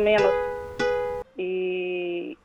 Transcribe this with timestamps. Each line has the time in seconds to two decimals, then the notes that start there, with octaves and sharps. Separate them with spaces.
0.18 G#4 B4
0.79 G#4 B4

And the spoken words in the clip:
menos. E